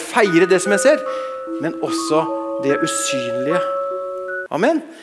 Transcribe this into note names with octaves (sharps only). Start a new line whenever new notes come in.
D#4 D#6 F#6
C5 D#6 F#6
C5 C#6 E6
E4
E4 D#6
C#6
C6
A5 C#6
C#5
D#4 E6 G#6
C#5
C#5 C#6 E6
F#4
F#6